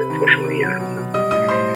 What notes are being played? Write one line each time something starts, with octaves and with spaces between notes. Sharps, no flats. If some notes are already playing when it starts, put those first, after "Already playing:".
Already playing: C3 B4 B5
D#3
C3
C3
F#3
B2
B2
G3 D#5 D#6
A2 D#5 D#6
A2 C5 C6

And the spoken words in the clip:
做生意啊什么，